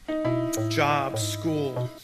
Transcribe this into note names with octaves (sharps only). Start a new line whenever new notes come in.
D#4
B2 E4
A2
A2
G#2
B2